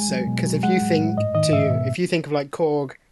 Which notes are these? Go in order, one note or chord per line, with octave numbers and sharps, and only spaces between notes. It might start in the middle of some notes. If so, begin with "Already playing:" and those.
Already playing: G#3 G#5
F#3
B2
F#3
G#3 F#5
A2
A2
G#2 D#5
D#3 D#5
G#2 E5
B2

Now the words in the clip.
So, because if you think to if you think of like Korg